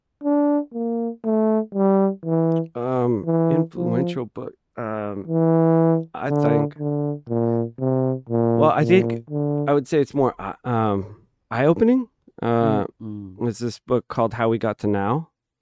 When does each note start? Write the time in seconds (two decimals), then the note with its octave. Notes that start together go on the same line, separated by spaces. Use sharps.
0.24 D4
0.74 A#3
1.24 A3
1.74 G3
2.25 E3
3.26 E3
3.76 F3
5.27 E3
6.28 D3
6.78 D3
7.29 A#2
7.79 C3
8.29 A#2
8.79 A#2
9.30 D3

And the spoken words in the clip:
um, influential book. Um, I think. Well, I think I would say it's more uh, um eye opening. Uh, Mm, was this book called How We Got to Now?